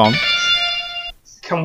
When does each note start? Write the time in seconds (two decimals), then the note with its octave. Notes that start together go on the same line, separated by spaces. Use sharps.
0.06 F#5
0.15 D5
0.24 F5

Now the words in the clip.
on. can